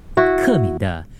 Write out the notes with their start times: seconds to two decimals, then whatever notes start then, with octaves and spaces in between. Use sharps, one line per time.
0.17 E4 F#4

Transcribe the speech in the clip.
克敏的